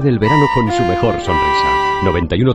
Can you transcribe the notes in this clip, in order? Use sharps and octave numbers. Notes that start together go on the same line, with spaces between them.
A#5 B5
F4
G4 B5